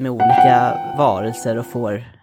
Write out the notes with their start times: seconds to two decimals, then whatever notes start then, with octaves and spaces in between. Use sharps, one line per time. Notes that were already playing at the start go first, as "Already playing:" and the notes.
0.20 F#5
0.29 G5
0.38 F#5